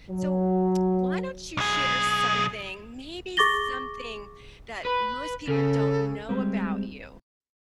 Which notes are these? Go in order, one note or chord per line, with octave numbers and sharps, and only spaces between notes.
F#3
B1 G#4
G#4 C#6 D6 A6 A#6 G7
B4
C#3 A4
G3 G#3 C4